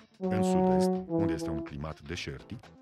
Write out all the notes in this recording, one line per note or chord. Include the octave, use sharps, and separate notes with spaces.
F#3
E3
E3